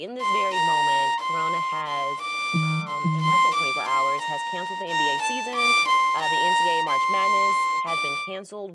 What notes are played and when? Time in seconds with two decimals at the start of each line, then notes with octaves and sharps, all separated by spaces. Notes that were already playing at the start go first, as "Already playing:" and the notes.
0.21 C6
0.54 A#5
1.20 C6
1.87 C6
2.21 D6
2.88 C6
3.22 C6
3.54 D6
3.88 C6
4.21 A#5
4.88 A#5
5.22 A5
5.55 D6
5.88 C6
6.22 A#5
6.89 C6
7.89 D6